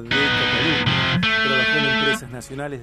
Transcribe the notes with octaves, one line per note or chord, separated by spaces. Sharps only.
B3 D#4
C3 F3
A3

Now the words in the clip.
de Cataluña. Trabajó en empresas nacionales